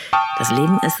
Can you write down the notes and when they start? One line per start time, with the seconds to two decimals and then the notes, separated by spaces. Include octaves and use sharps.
0.13 G5 A5 C#6 D#6 F6